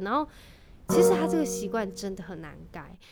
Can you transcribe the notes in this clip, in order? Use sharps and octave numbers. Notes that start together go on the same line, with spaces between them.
F#3 A#3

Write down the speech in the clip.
然后其实他这个习惯真的很难改，